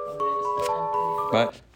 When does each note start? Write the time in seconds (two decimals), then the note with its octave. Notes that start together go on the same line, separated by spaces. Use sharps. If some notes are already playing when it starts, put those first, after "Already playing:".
Already playing: G#4 B4 D5 D6
0.20 G#4 C#6
0.45 B5
0.57 B4 D5
0.69 A5
0.94 G#4 B5
1.18 D6
1.30 B4 D5